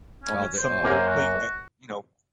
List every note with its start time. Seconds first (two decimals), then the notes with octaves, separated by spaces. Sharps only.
0.24 C#4
0.58 C5
0.83 F#2 A#3 G#5
1.07 F#4